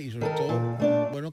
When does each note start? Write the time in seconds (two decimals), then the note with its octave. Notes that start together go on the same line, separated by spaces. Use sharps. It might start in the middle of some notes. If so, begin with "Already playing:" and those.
0.21 D#3 A4 A#4
0.49 A#2
0.80 A3 D4 D5